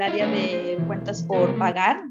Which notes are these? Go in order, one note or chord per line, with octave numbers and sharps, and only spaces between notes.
E4 F4 D#5 F5
G3 A3 D4 G#4 B4 C#5
C5
B1 E3
C3 G3 B3 A#4
A3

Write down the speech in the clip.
área de cuentas por pagar,